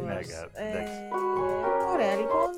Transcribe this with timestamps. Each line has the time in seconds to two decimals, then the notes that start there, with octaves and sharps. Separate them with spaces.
0.79 F#5
1.11 F#4 B4
1.36 C#5 G#5 C#6
1.63 C#4 G4 A#4
1.94 G4 C#5
2.29 C#5 E5 C6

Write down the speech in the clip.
Ναι, καλά, εντάξει. ωραία, λοιπόν.